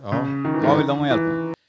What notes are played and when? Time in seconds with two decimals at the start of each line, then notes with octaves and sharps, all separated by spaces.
0.12 C#3
0.45 D#3
0.54 E3
0.64 D#3
1.11 E3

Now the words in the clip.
Ja, det, Vad vill de ha hjälp med?